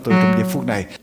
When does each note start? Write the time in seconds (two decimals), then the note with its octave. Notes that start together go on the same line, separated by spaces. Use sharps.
0.10 F#3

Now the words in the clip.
tôi trong giây phút này.